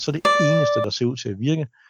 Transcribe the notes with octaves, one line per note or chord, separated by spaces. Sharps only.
D5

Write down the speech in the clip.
Så det eneste, der ser ud til at virke,